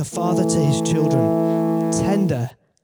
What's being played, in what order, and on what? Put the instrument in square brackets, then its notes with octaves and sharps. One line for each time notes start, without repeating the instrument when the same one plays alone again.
[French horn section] E3 A3